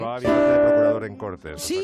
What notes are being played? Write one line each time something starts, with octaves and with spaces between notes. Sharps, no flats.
D4 E4 G4 D5